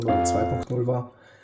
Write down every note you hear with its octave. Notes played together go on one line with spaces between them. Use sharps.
F2 F5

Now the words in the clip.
oder 2.0 war,